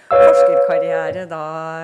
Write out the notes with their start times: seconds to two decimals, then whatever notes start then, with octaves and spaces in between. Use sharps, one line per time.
0.11 B4 C#5 F5 E6